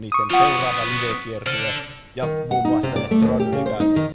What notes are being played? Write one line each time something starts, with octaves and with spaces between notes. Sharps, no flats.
C#6 D#6
F3 B3 F4 F#5
C3 D4 A4 F6
D#3
F#5
D#4
C3
D5
A3
D#2
G4
C#3
C5
D#4
D#3